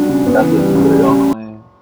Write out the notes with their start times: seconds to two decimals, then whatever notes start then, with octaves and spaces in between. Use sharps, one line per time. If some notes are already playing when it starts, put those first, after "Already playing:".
Already playing: G3 D4 F#4
0.09 C#3
0.26 B3
0.42 E3
0.59 G3
0.75 C#3
0.92 G3
1.07 C#3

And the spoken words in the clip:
em casa no Dragão não é